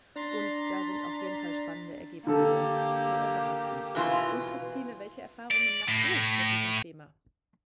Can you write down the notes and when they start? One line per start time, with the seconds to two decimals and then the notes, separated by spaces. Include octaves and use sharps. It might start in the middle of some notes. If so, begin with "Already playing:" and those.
0.16 D4 A#5 C6 A6 B6
2.27 D3 A#3 G4 A4
3.95 B2 E3 F4
5.51 D5
5.88 A2